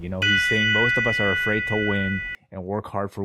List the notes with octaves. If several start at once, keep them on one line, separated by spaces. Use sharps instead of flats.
F#6 B6 D#7 F#7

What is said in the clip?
You know, he's saying most of us are afraid to win and work hard for